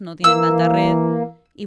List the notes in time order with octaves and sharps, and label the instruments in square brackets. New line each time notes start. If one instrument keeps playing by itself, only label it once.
[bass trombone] E3 [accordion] A#3 [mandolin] E6